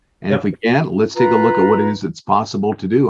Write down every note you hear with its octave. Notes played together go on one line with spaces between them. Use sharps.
F4 B4 A#5